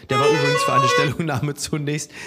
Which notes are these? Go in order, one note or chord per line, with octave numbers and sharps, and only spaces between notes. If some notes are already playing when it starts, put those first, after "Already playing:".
G#4
A4
B4
B4
C#5
C#5
C#5
B4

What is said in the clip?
Der war übrigens für eine Stellungnahme zunächst